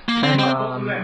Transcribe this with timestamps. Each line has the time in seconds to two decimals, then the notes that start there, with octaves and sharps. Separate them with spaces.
0.09 A#3
0.23 C4
0.39 C4